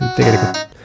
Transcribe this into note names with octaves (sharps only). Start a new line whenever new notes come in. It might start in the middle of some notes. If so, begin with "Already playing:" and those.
Already playing: F#4
F#2 D#3 F#3
D#4